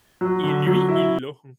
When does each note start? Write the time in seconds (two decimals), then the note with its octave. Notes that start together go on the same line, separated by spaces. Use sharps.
0.21 F#3
0.43 D3
0.67 F#3
0.89 E4